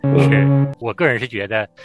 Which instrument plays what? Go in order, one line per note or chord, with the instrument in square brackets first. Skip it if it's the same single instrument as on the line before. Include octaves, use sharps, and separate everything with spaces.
[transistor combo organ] C#3